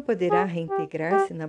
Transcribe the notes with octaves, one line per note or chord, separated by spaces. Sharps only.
G#4
G4
G4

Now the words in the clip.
poderá reintegrar-se na